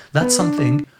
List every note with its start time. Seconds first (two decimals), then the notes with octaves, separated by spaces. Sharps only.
0.21 B3
0.39 D4
0.58 D4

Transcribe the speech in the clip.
That's something